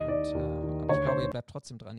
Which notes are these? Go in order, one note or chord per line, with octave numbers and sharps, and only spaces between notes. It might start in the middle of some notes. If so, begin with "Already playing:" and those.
Already playing: D#2 D#5
D#3 D5
D#2
D#3
D2 C#5
C5
D#3